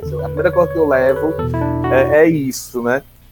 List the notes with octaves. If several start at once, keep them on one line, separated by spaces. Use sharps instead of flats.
E2 D3 A4
B4
C#5
C#5
C#5
C#5
G4
A4
B4
E2 B2 A4
E4
D4
F#4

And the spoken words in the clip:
Isso, a primeira coisa que eu levo é, é isso, né?